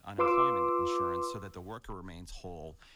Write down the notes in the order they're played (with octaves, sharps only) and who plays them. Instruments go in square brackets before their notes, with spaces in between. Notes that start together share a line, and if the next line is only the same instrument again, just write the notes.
[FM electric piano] F4 B4 C6 D6 E6